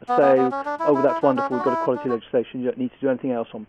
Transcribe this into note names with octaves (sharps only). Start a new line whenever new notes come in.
B3
B3
B3
C#4
D4
E4
E4
E4
D4
C#4
D4
F#4
E4
D4
F#4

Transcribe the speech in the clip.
say, oh, that's wonderful, we've got equality legislation, you don't need to do anything else on